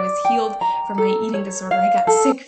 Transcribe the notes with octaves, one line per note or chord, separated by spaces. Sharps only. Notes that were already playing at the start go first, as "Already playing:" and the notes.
Already playing: D5
G5
A#5
A4
C#5
F5
A4